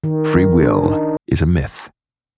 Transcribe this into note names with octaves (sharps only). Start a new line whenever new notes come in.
D#3
D4
D#4